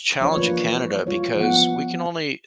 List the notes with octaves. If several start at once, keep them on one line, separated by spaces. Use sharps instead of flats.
F3 D4 C5 C#5
E3 A#3 F4 B4
G3 F4 C#5
F3 B3 F#5